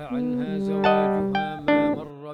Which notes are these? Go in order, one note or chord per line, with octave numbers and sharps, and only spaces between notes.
B3
G3
D#5 F#5 A5
G5
A1 D4